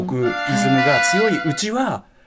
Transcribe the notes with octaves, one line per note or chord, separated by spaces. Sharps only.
D4 F5
B4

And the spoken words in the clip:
置くイズムが強い。うちは、